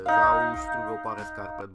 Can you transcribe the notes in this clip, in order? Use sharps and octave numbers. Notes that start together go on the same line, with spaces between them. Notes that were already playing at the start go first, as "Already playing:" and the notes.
D#4 F5